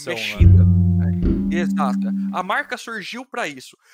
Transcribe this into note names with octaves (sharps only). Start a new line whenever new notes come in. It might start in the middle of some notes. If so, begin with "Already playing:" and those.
F#2 F3
G3 C#4